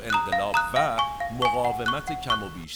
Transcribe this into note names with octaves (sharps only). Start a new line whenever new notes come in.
A#5 D#6 F#6
F5
A#5 D#6 F#6
F5
G#5 C#6
F5
G#5 C#6
F#5
C#6 F#6
F#5
C#6 F#6